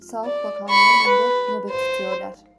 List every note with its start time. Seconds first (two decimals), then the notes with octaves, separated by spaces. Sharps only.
0.26 D5
0.68 B5 C#6
1.07 B4
1.71 C5